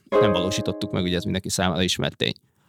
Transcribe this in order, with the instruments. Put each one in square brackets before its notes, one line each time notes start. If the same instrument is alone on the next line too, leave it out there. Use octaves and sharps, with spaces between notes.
[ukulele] D#4 G#4 C5 C#5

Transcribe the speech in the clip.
nem valósítottuk meg, ugye ez mindenki számára ismert tény.